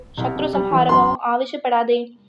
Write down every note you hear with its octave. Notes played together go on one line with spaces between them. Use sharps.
C2
C3
G3
E3
F#2 C6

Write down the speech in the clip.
ശത്രു സംഹാരമോ ആവശ്യപ്പെടാതെ